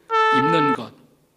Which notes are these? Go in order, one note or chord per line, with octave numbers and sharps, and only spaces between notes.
A4
A4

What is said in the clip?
입는 것,